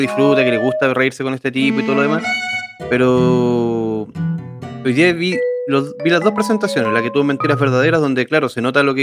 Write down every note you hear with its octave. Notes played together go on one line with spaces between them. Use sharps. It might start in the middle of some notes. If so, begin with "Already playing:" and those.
G#3 F#4 D#5
D5
A3
F#5
D2 G4 B4 D#5 F5
D2 E3 G3
E3 F#3 D4
B2
C3 A#3 G4 D5 F#5
B4
D5
G#3
B5
C#5
C6
B2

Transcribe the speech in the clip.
disfruta, que le gusta reírse con este tipo y todo lo demás, pero hoy día vi vi las dos presentaciones, la que tuvo Mentiras Verdaderas, donde, claro, se nota lo que